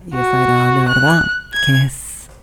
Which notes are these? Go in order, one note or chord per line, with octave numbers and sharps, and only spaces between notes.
F#4
F#6
G#6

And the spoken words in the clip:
y esa agradable verdad que es